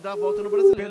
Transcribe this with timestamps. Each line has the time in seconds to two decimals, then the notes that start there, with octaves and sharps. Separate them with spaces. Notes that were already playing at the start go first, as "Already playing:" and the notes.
0.13 G#4
0.51 G#4
0.56 G4